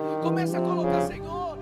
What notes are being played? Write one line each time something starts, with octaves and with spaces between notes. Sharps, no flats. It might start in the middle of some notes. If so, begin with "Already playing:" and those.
Already playing: D#3
E3
C3 F3
C#3